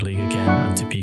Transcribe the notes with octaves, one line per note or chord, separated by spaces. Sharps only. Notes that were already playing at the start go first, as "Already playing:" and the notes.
A#3 E4 A4
F#2 D4 F#5 C#6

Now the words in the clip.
League again and to be